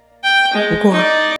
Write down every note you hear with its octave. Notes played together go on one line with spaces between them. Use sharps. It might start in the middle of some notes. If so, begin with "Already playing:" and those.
G5
G#3
D#4 D5